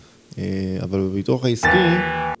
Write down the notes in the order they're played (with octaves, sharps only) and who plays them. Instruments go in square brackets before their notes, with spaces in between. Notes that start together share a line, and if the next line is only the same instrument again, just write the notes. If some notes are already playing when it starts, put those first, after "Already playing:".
[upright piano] D#2 A6 [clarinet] E3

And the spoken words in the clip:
אה, אבל בביטוח העסקי